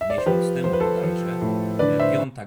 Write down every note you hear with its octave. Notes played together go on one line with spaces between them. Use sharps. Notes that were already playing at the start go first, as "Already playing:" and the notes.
E5
D5
C5
F3 G4 B4
F3 C5
B4
A4 C5
F3
A2
D3 B4 D5
C5 E5